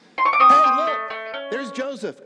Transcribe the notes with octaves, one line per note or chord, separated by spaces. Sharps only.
C6
C#6
D6
C4 C#6 D#6
C4
A3
A3
C#4